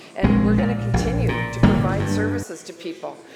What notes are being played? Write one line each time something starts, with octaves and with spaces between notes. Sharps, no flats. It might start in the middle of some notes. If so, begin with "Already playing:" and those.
A#1 G#3 C4
A#2
A#1
A#2
G1 G3 A#3
G2